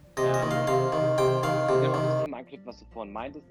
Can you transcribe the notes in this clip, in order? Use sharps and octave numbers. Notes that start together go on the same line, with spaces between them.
C3 D#5
D#5
D#3
F5
C3 F5
D#3
C3 G5
D#3 F5
C3
D#3